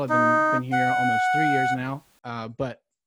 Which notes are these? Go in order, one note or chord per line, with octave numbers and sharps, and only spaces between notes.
D#4
F#5